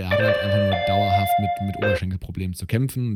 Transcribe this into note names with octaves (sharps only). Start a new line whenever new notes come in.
D5
C5
D5
F5
C5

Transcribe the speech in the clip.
Er hat halt einfach nur dauerhaft mit, mit Oberschenkelproblemen zu kämpfen.